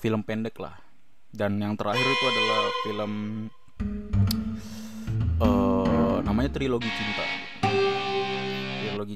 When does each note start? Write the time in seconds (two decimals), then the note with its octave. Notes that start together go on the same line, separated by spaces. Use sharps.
1.93 B4 C6
3.80 G#3
4.13 G2
4.27 A3
5.07 A2
5.20 E2
5.44 B3
5.85 D#2
6.09 F#2
6.26 C#2
6.82 A#3 C#4
7.63 C2 G4 C5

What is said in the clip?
film pendek lah. Dan yang terakhir itu adalah film uh, namanya trilogi cinta gitu trilogi